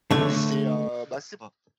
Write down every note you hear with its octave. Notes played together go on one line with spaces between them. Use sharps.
D3 A3 C#5